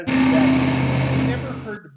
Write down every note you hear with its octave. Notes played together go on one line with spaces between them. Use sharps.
E2 C3